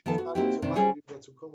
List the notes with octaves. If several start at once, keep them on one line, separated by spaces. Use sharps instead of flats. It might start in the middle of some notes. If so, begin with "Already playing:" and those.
D#3 F3 B3 A4 A5
F#4
A#3 C4 D#4 E4 F#4 G4
C3 D#3 C4 D4
G3 C#4 F4 G#4 C5 C#5